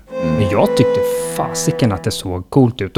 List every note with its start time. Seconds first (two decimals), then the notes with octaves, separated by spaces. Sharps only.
0.11 E3 A3 C4 C5
0.62 B4
1.12 E3 B3